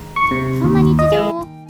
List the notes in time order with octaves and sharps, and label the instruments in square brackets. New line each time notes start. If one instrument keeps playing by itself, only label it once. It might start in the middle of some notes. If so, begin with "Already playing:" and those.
[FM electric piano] C#6
C3
D#2
D#5
G#3